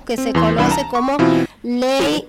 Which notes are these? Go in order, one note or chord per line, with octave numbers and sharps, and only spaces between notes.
C4
E2 E3 C6
C2 E3 D4 B5 E7
A5 A#5
C#6
B2 E3 B3 C4 E4 F4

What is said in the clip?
que se conoce como Ley